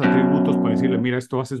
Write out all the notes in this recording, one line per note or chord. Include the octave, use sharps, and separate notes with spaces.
F#2 B2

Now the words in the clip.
atributos para decirle, mira, esto haces